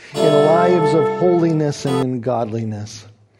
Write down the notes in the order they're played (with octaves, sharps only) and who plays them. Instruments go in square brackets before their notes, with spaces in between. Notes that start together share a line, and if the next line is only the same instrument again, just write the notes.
[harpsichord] C3 G3 D4 F4 [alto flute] A4
[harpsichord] F3 B3 [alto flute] A4